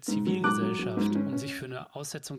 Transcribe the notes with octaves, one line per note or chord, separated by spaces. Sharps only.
G#2
F#3
G#2 D6 F#6
F#3
F#3
G#2
C#4
C#4